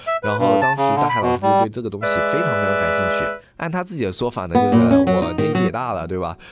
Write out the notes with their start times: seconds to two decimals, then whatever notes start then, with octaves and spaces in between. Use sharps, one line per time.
0.07 E5
0.23 B4
0.38 G2
0.62 A5
0.77 C#3
0.96 D3
1.09 B5
1.22 B2
1.43 G3
2.04 G#3 B4 D5 E5
4.55 B3
4.72 A#2
4.91 C#4
5.07 F#3
5.22 D#4
5.38 D#3
5.55 F#3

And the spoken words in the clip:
然后当时大海老师就对这个东西非常非常感兴趣。按他自己的说法呢，就是我年纪也大了，对吧？